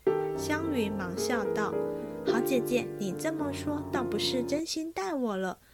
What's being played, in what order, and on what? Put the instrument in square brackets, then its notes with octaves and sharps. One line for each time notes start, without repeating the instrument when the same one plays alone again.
[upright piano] D#3 G4 A4
F#2
C4
C4
A3 G#4 A#4
B4
E3 G#4 A#4
D4 G#4 A#4
A3
D3 F4 G4
D3
D3
D3
F#2
C#3
F3 F4
C#3